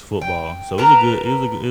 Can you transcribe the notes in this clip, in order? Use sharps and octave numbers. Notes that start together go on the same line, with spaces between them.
G5
A#4 B4 A5 A#5